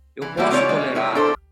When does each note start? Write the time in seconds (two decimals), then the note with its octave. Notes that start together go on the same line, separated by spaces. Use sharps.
0.22 E3
0.37 F3 G3 A3 A#3 E4 F#4
0.51 G#3 C4 C#4 A#4 C#5 D5
0.69 G#3
0.95 F#3 E4 A#4
1.15 D4 A4 C5